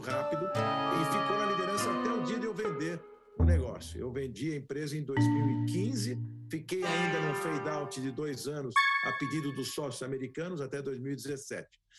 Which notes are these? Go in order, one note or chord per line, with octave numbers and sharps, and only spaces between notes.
D4 E6
C#3 A3 C#4 E4 D#5 G5
D6
B3 F4 C5
G#4
E2
A#2 D4
F3 G3 G4
C#6 G#6 A6 C#7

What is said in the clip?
rápido, e ficou na liderança até o dia de eu vender o negócio. Eu vendi a empresa em 2015, fiquei ainda num fade-out de dois anos a pedido dos sócios americanos até 2017.